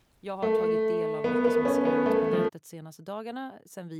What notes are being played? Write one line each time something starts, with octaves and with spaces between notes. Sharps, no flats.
A3
B3
B3
C#4
B3
A3
F3